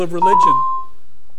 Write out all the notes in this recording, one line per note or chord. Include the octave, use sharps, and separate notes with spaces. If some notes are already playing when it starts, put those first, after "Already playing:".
A#5
B5
C6